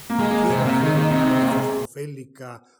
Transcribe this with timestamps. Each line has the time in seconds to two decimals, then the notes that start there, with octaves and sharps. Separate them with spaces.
0.10 A#3
0.19 G#3
0.30 A#3
0.50 C3 C4
0.65 C3 A#3
0.80 D#3 G#3
0.95 D#3 A#3
1.10 C3 D#4
1.30 C4
1.41 A#3
1.51 G#3